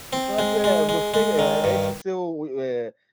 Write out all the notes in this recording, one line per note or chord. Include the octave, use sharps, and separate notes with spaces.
C4
G#3
G#3
G#3
G#3
D#3
G2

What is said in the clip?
Então acho é você é, esse seu é,